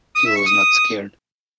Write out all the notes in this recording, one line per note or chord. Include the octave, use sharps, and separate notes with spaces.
D#6
E5
C#6
D#6